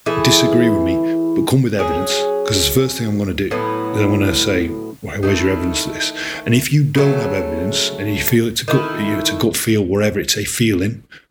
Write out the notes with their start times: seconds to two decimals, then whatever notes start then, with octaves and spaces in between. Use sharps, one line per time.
0.06 E3 A3 E4 G#4
1.79 F#3 C#4 G#4
3.51 A2 F#3 B3 E4
5.23 D#3 A3 E4
6.95 C#3 F#3 A3
8.68 D#3 A3 E4